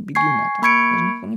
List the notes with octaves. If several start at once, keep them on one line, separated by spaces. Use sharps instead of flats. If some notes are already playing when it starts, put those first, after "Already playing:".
G#5 C#6 G#6 C7
A#3 B5 C#6 G#6 C#7 D7